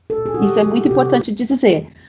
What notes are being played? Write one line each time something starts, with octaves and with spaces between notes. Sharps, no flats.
A4
A#2
G#4
F#4
D#3 G4
G3
G4
C3 F#4